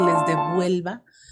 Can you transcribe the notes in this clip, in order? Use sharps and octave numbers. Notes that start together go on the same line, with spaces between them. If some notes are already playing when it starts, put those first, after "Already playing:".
Already playing: A3 D4 F4
A5
A5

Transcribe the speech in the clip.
les devuelva